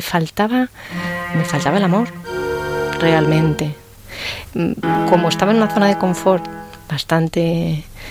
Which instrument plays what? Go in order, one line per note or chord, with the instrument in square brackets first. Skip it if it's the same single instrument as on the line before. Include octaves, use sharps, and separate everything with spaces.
[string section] F3
[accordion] D2 A#4 G6
[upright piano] E3 G#3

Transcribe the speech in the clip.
faltaba... me faltaba el amor, realmente. Mm, como estaba en una zona de confort bastante